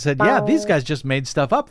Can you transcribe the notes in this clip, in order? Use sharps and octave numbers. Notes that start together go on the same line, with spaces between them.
G#3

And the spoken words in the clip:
said, "Yeah, these guys just made stuff up.